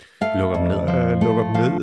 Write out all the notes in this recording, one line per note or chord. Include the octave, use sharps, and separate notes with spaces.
A3 F5
F2
F3
A3
F3 F5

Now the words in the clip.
lukker dem ned. Øh, lukker dem ned.